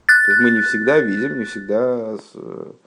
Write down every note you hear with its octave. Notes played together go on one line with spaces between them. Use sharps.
F#6 A6